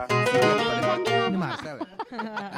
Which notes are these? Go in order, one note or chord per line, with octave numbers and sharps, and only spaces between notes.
B2 G#3 G#4
B3 B4
F#3 A#3
G#3 G#4
D#3 A#3 A#4
G#3 B3 D#4
A#2 A#3 A#4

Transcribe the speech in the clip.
Siap Tadi Gandhi Ini ngomong Marcel.